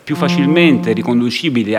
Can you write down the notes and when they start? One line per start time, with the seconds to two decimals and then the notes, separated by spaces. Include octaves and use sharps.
0.10 F3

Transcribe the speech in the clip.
più facilmente riconducibile